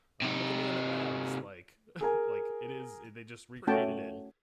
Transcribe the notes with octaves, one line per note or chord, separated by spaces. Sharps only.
C3 D#4
G#4 A#4 G#5
A3 C#4 F#4 G5 A5